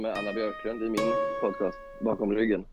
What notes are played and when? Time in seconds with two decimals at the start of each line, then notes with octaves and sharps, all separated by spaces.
0.15 D#5
0.97 C#5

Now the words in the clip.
med Anna Björklund i min podcast Bakom ryggen,